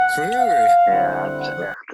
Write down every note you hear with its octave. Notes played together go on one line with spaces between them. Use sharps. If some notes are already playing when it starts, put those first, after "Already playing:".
Already playing: F#5
F5
D3 G3 C4 E4 F#5
F#5